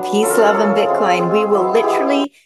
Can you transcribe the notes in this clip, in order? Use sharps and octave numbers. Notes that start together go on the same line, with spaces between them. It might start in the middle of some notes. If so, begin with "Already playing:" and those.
Already playing: F#3 B3 D4
A3 C#4 F4 A4
A#4
A4
A3 C#4 F4 G#4
G#3 C4 F4
G#3 C4 F4 G#4
G#3 B3 E4
G#4
G#3 B3 E4 G4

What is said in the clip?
Peace, love, and Bitcoin. We will literally